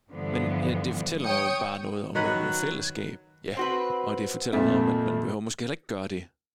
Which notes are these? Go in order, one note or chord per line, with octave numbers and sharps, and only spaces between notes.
G2 D3 E3 F3 B3
C#5 G5 D#6 C#7
D#3 F#3 B4 F#5
C4 F#4 B4
F2 A#2 A3